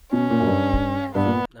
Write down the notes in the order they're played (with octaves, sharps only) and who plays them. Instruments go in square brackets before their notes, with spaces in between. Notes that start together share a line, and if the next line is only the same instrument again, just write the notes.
[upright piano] B2 [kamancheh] C#4
[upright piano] A#2
F#2
G2
[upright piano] G2 [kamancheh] B3
[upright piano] A#2